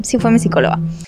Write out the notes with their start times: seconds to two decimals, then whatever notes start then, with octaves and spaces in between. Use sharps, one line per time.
0.19 E3 F3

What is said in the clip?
sí fue mi psicóloga.